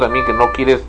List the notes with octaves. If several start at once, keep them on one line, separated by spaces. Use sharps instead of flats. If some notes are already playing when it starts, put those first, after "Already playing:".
D5